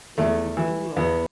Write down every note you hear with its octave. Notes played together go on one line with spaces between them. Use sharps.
E2 A3
E3
E2 B3